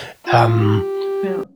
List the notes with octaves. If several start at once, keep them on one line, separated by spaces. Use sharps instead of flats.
F4
G4